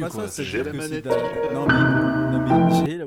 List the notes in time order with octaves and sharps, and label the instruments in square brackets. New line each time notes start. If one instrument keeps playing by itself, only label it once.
[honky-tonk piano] A#4 C#5
D#2 C3 F#6
F1 E3 G5